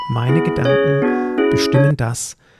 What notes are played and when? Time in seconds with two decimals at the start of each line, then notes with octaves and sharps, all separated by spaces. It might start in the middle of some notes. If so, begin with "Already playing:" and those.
Already playing: B5
0.29 B3 E4 G#4
0.65 C#4 G#4 C#5
1.02 B3 D4 F#4
1.38 C#4 E4 G#4
1.74 D4 C#5